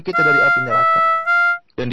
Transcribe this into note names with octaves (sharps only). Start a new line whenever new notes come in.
F5
E5
F5